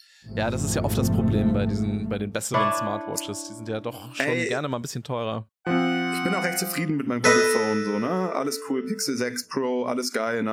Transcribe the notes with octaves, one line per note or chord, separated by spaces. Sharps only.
G#1 F2 G#2 C3 F3 A3
D4 E4 B4 C#5
F3 C4 F#5
A4 B4 D#5